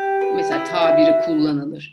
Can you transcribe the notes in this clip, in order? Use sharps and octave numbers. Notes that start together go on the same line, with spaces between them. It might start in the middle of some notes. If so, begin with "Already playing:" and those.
Already playing: G4
B4
E4
F#4